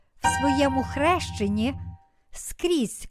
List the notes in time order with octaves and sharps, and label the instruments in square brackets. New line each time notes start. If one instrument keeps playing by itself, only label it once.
[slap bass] E2 G2 F3 [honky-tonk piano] G5 A#5 G6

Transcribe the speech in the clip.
в своєму хрещенні, скрізь,